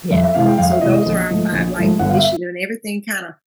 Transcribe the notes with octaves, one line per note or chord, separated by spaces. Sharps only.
F2 E5
E5
C3 E3 G#3 F5
G5
F2 F5
E5
C3 E3 G#3 D#5
D#5
A#1
G#2 F3 A3
A#1
G#2 F3 A3
G1 F#5
F5
E5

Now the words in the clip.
Yeah. And so those are our five life initiatives, and everything kind of